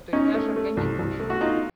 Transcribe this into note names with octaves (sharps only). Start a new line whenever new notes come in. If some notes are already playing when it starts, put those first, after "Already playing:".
C#4 D#4
A3
A3
C2
C2
A3
F#4
D#4 F4